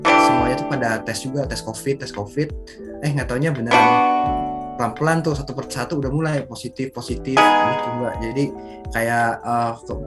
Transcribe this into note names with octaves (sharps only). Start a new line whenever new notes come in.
E3 A3 D4 G4
B3 D4 F#4
G#3 B3 D#4 G#4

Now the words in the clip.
semuanya tuh pada tes juga tes covid tes covid. Eh nggak taunya beneran pelan-pelan tuh satu persatu udah mulai positif positif gitu mbak. Jadi kayak uh,